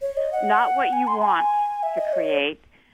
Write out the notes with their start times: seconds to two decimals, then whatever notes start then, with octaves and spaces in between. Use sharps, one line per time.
0.01 C#5
0.17 D#5
0.32 F#5
0.93 G#5
1.07 C6
1.22 G#5
1.83 E5
1.98 D#5
2.13 C#5